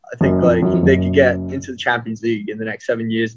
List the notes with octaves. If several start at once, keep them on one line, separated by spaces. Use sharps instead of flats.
F#1 F#2
F2
F#2
F2
F#1 F#2